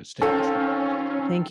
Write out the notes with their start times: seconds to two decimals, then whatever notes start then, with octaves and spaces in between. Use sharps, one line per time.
0.21 D#3 C4 C#4 F4 A4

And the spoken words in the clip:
establishment. Thank